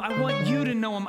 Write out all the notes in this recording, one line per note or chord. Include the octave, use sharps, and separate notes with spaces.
C5
D3
C#5
D3
D5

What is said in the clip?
I want you to know him.